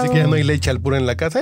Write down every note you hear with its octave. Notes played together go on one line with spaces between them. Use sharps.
D#3
C3
A#2
G#2
F2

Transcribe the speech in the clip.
Así que ya no hay leche al puro en la casa.